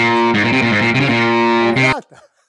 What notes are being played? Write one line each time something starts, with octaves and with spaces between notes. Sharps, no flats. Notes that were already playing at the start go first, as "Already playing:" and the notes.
Already playing: A#2
G#2
A#2
C3
A#2
G#2
A#2
C3
C#3
A#2
C3